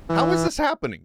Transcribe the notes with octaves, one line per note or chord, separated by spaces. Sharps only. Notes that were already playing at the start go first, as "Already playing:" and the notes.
E3